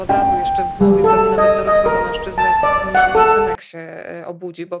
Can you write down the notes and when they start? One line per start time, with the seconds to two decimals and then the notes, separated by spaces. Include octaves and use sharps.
0.09 G5
0.81 G3
1.04 A4
1.38 D#5
1.67 D#5
1.86 A#4
2.38 A5
2.63 D5
2.95 F#5
3.15 A4